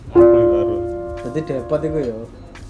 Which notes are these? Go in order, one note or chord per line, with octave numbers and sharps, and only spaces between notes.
F4 D5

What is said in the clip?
Apa ya karo? Dadi depot iku yo.